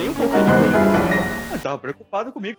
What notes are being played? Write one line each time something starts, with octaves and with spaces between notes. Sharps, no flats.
A#3 C#4
G3 G#3 D#4 F#4 A#4
G#1 E2 D#4 C5 F#6
G2 E4 F4 G#4
D#1 A#1 A#2
A#6